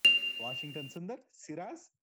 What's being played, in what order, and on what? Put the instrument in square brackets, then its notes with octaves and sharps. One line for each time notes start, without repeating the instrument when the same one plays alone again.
[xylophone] F7